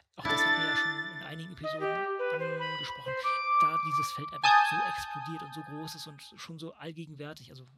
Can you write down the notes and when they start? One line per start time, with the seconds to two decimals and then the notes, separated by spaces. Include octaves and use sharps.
0.25 D4 E4 A4 A6
1.63 D#5
1.80 G4
2.19 B4
2.40 C5
2.60 B5
3.06 C5
3.24 D6
3.93 D6
4.43 G#5 A5 D#6 G6